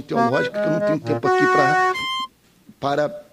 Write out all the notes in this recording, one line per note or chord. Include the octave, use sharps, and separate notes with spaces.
A#3
B4
G#3
G#3
A#2
F#4
C6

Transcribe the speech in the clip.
teológica que eu não tenho tempo aqui para, para